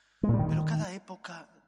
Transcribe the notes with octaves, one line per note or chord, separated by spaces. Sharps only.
G#3
A#2
G3
D#3